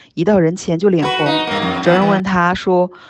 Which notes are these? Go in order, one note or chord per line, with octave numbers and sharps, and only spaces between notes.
F#4 B4
D#4
G2 A#3
F2
E3 B3
E3